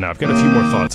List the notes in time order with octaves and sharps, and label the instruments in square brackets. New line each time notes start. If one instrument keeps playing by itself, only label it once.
[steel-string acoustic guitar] C3 D#3 C#5 [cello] A#3 [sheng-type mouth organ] G5 D6 D#6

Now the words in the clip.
Now, I've got a few more thoughts.